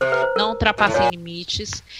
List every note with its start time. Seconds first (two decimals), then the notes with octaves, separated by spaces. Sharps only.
0.01 C3 C5
0.12 B4
0.22 C5
0.36 A#4
0.78 B2
0.87 A2
0.94 A#2 C#5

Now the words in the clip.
Não ultrapassem limites